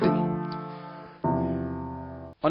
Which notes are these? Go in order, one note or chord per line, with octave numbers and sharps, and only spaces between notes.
D3 F3 A3
E2 C3 F3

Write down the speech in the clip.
det. Og